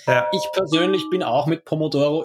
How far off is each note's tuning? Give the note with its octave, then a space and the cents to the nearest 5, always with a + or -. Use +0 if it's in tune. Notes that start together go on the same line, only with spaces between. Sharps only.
C5 +0 D#5 -30 A#5 +35
D#4 +10 D6 +0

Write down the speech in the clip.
Ja. Ich persönlich bin auch mit Pomodoro.